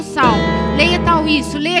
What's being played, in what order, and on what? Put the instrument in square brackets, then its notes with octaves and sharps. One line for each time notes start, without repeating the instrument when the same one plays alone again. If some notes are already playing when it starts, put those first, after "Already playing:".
[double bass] D2 [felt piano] E3 F#3 [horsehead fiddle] G#3 [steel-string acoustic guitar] E4